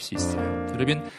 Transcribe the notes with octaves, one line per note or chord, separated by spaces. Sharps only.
F2 D4
A#3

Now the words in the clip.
수 있어요. 여러분,